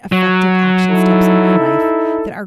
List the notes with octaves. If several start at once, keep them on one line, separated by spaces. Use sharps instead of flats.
F#3
D#4 E4 A4